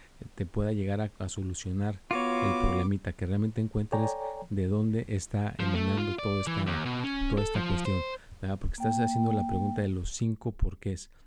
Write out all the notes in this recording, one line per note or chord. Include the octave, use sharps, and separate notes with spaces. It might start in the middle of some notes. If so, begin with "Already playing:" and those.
B3 F4 F#4 C#5 D6
A4 C#5 D5 G5 G#5 A#5
F3
A3
F4
D5
E3
D#2
B2
C#4
A4
F3
C5
A#3 G5